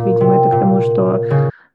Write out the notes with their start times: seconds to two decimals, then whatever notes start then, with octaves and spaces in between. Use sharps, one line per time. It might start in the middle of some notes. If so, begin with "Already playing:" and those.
Already playing: A#2
0.21 C3
0.52 A#2
1.30 C#3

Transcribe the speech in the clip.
Видимо, это к тому, что